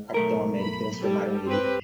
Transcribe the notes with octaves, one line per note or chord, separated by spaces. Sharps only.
B1 A3 A#4
B5
G3 A4
C4 G4 B4